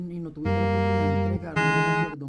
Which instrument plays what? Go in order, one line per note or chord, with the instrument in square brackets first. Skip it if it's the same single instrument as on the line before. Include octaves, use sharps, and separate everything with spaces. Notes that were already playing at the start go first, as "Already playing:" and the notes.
[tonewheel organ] F#2 G3 [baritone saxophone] A#3
[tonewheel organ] D#3 E3 [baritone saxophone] G#3